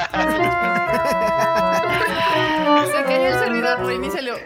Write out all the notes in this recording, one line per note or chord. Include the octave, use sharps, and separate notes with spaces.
F#3 D#4 D#5
B2 F4 F5
F#3
C#3 E4 E5
F#3
C#3
F#3
B2 F4 F5
E4 E5
F#3
E4 E5
B2 D#4 D#5
D#4 D#5
F#3
D4 D5
B2 C#5
D5
C#4 C#5
F#3 C4 C5
B2 B3 B4
A#3 A#4
F#3
B3 B4
B2 F#3 F#4
F#3 G3 G4